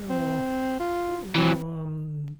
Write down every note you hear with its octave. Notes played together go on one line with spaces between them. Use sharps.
C4
F4
E3 F#3 C4